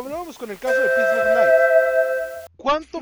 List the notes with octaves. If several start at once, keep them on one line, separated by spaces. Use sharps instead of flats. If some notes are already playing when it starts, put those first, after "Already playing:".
C5 E5